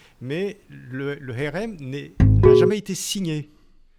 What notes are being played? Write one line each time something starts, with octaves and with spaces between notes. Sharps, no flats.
G#1 C4
A#2 F#4 G#4